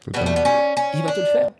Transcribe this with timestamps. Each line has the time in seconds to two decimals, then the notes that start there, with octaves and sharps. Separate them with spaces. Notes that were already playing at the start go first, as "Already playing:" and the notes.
0.14 B2 G3 B3
0.26 A3
0.36 B3
0.45 C#4
0.77 C#4
1.08 D4